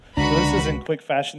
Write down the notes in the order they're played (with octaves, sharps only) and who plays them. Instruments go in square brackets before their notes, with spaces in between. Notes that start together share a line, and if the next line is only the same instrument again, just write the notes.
[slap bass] C#2 [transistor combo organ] D3 D4 A#5 [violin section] F#4 B4 B5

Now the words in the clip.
So, this is in quick fashion.